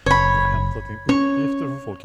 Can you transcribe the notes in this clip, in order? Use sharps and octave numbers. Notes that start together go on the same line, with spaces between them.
F#1 C#5 B5
C#4 C#5